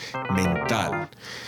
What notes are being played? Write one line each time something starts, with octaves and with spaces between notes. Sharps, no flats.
C3 C5
B4
C3
C5
D2 B4
A#4
C3 G4
G2
D#3 F4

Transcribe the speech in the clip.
mental.